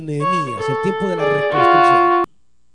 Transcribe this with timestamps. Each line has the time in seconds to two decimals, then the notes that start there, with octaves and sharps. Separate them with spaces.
0.21 C#5
0.59 A4
1.18 G#4 D5
1.52 F4 F#4